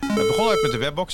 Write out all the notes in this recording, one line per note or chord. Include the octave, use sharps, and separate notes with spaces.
C#4
G#3
A4